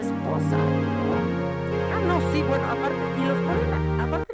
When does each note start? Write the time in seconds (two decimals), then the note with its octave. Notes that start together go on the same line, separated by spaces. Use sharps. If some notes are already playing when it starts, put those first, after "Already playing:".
Already playing: G2 D#3 A#3 C#4
0.50 G#4 C5
1.10 F2 C#3 F3 A#4 C#5
1.70 G#4 C5
3.51 D#2 D#3 G4 A#4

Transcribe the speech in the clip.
esposa, ¿no? Ah, no, sí, bueno, aparte, y los ponen, aparte